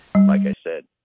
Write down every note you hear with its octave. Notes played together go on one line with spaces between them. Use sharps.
G3